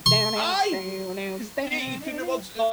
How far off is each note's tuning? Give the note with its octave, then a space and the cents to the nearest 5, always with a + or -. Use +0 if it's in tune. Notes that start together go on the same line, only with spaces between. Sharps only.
C6 +40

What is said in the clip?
it? Down, down, Aye. down, down, It's the- it's in the words. Oh,